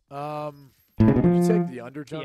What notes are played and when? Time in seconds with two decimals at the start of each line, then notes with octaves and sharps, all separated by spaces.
1.00 A2
1.08 C#3
1.16 B2
1.24 F3